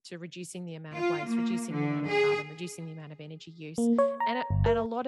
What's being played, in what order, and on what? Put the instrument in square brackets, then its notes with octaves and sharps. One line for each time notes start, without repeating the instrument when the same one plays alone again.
[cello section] F4
A#3
D3
G#4
[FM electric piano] A#3
C#5
A#5
G1
A#4